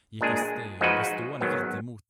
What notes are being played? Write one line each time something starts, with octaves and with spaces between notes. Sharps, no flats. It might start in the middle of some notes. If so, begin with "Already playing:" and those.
A#2 G#3 D4 G#4
F3 G#3 D#4 F#4 B4
G#2 D#3 F#3 B3